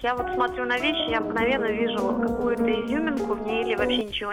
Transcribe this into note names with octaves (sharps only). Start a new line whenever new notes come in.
F#4
E4
D#4
G#3
A#3
G#3
A#3
B3
A#3
G#3
A#3
G#4
F#4
B3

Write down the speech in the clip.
Я вот смотрю на вещи, я мгновенно вижу какую-то изюминку в ней или вообще ничего